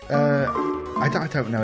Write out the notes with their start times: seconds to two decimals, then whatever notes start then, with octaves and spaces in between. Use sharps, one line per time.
0.14 A#3 D6
0.47 D6
0.55 D4 F#4 A4 C6
0.96 A3 C6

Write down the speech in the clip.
Uh, I, don't, I don't know.